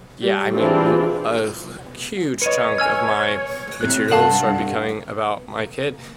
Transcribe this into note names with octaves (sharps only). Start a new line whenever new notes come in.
G3
E3 C4 D4 E4 F4 G#4
B4 C#5 D#5 C#7 D#7
G#5 E6 F6 G#6
A2 C3 F#6
G2 A4 F5 F#5 A5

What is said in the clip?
yeah i mean a huge chunk of my material started becoming about my kid